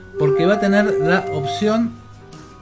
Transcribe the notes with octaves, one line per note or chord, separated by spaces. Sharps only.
G4
F5
G4
G4
F5
G4
F5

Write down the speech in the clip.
porque va a tener la opción